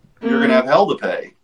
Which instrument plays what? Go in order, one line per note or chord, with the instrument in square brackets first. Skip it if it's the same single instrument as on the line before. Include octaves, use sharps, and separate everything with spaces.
[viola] A#3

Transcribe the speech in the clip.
you're going to have hell to pay.